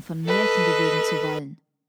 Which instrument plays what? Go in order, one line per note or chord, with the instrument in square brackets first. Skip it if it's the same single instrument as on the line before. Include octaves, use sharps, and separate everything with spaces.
[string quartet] A4 B4 D#5